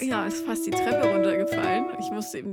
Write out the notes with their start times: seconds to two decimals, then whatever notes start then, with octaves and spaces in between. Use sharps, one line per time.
0.11 E4
0.72 F#4
0.91 D4
1.03 E4
1.52 E4
1.63 F#4